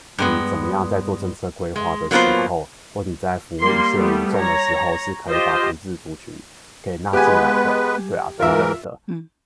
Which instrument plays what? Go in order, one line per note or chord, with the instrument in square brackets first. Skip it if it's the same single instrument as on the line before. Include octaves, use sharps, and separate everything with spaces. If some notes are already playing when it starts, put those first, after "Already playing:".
[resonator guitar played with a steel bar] G2 G#3 B3
G#3
F#3 A#3 B3 F4 C5
[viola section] G3 A#3 C6
G3 A3 B3
C#5 A#5
F4 G4 C5 D#5
[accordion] G#3 B3 B4 [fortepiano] G4 G#5
[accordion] G#2 E3 A#4 [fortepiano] F4 E5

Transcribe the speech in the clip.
你怎么样在做政策规划的时候，或者你在服务一线民众的时候，是可以把同志族群给纳进来的，对啊，等等的，嗯。